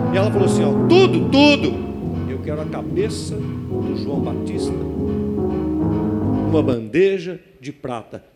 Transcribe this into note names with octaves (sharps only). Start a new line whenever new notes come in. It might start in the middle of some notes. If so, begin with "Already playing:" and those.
Already playing: A2 E3 B3
B2 G#3 C#4 F#4
B2 F#3 A3 C#4 E4
F#2 E3 A3
C#2 C#3 F#3
F#1 F#2 E3 B3
E2 D#3 A3
F#1 E2 D#3
F#1 E2 B2
G#2 F#3 B3 E4
F#2 E3 A3 D#4 F#4
D#2 C#3 F#3 C#4 G#4
F#2 C#3 G#3
D#2 D#3 F#3
G#2 E3 A3 D#4
G#1 G#2 D#3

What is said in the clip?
E ela falou assim: ó, tudo, tudo. Eu quero a cabeça do João Batista. numa bandeja de prata.